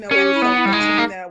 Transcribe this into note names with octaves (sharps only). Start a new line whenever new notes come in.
C#4 G4 A#4
E4
B3
E4
G3
G#3
D#4
A#3